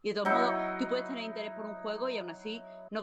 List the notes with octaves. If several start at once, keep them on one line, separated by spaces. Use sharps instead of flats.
F#3 D#4 E4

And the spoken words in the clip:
Y de todos modos, tú puedes tener interés por un juego y aún así no